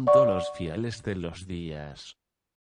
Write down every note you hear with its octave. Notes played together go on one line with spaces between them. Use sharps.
D5 F#5 C#6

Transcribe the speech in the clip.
Los fieles de los días.